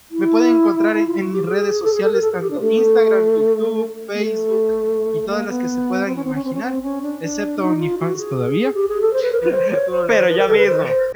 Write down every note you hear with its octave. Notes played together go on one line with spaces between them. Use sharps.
E4
F4
F#4
G4
G#4
A4
G#4
A4
A#4
A4
G#4
G4
D4
A3
A#3
A3
A#3
B3
C4
C#4
C4
C#4
C4
C#4
C4
C#4
D4
D4
D#4
F4
F#4
G#4
G4
G#4
A4
C5
B4
A#4
B4
C5
C#5
C5
C5
B4
A#4
A4
B4
C5
C5